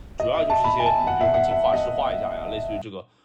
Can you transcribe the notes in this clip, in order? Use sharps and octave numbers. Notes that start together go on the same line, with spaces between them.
D#5
E5
A5
B5
G#5
A5
F#5
E5
F#5
E5
D#5